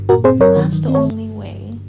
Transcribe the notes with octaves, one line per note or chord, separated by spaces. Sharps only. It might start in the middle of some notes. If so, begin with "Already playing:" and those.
A#2 F#4 A#4
C4 G#4 C5
F#3 A#4 C#5
D#3
D#3
C4
C#5